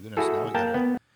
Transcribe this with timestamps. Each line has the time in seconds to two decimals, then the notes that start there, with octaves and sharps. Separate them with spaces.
0.17 E4 F#4 G#4 A4
0.54 A#3 G5 A5 A#5
0.74 B3